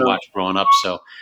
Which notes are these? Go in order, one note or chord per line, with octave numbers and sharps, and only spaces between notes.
C#6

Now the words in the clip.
Yeah. watch growing up. So